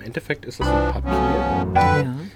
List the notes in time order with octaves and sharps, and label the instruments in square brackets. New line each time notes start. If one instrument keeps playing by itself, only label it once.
[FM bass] C2 [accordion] E3 F3 D4 [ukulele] B5
[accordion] F3 B3 C#4 [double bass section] F#3 A3
[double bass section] A1 F#2
[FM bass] F2 [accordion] D3 B4 [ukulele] D5 F#5 G5